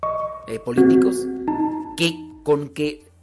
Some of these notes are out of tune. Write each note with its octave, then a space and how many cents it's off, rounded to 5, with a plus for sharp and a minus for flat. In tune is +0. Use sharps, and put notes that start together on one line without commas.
D#5 +0 C#6 +10
C4 +0 F#4 +0
D#4 +0 A5 +15